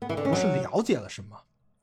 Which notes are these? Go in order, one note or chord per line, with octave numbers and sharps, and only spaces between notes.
B3
E3
D3
C#4
F#3